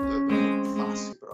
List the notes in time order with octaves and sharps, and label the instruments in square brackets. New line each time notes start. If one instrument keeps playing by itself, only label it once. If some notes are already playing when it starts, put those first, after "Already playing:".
Already playing: [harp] C#4
[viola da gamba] G#3 [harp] C4
[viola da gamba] G#3